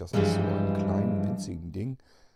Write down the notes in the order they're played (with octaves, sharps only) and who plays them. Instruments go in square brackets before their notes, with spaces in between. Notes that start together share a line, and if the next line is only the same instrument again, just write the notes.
[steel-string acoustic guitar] G2 E3 F3 G3 G#3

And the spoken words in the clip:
dass aus so einem kleinen, winzigen Ding